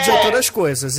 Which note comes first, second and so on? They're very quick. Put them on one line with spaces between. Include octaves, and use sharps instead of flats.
A4 A#5 D#5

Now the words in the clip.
adiantando as coisas.